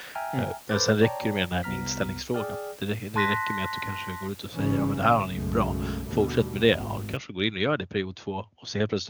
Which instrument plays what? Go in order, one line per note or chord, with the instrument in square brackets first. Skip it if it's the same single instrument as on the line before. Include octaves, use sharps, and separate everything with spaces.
[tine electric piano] E5 G5 G#5 A#5 F6
A4 B4 C5 D6 G6 A6
C#5 D5 G5 A5 A#5
C2 B3 A#5 F6 B6
G#4 D5 G5 F6
[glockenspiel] A5 C6 F#6 A#6 B6
[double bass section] G#1 C#3 E3 C#4
B1 F#2 C#3 G#3 A3
D#2 B2 D3 G3 A3
G#1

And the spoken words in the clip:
Mm. Eh, men sen räcker det med den här med inställningsfrågan. Det räcker, det räcker med att du kanske går ut och säger ja men det här har ni gjort bra. Fortsätt med det. Ja, då kanske du går in och gör det period två och så helt plötsligt